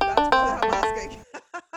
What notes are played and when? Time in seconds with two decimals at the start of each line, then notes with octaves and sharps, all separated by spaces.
0.01 G4
0.17 D4
0.32 C4
0.62 A3
0.73 G3
0.83 A3